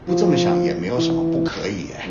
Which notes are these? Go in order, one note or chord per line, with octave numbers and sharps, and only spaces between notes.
F3
E3